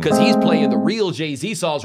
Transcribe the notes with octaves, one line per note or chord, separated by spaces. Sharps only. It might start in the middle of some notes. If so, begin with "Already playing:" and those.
G#3 A3 C4